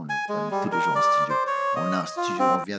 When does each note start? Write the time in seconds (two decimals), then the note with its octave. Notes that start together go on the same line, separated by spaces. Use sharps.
0.09 G#5
0.29 G#3
0.51 G3
0.72 A#4
0.95 D5
1.30 C5
1.47 C#5
1.76 D#5
2.17 F4
2.39 C4